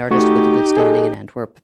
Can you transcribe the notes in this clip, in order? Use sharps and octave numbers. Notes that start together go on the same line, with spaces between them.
A3 D#4 F#4 G4 C#6
G#4 A4 D#5